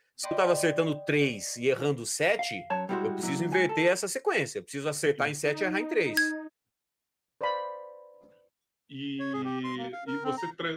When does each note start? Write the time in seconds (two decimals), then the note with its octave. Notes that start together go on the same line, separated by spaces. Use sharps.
0.23 D5 D#5 F#5 G5 B5 C6
2.39 F5
2.70 F#2 C#5 A5
2.89 G3 G#3 B3 E4 F#4 C5
3.23 A#2 F#3 E4
3.52 G#2 G#5
3.69 A4
5.44 D#4
6.17 G#6
7.41 B4 C5 D5 F5 B5
9.19 C#5
9.33 G#4
9.45 G4
9.64 C6
9.78 A#3
9.93 F5
10.07 A#4
10.24 C4
10.38 A#5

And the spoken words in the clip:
se eu estava acertando 3 e errando 7, eu preciso inverter essa sequência. Eu preciso acertar Sim. em 7 e errar em 3. E, e você,